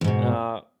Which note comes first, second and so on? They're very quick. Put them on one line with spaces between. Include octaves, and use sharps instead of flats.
F2 G#2 B2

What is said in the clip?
Uh,